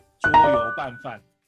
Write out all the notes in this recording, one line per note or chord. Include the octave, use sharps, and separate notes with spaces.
F#6
A#5
D5
D6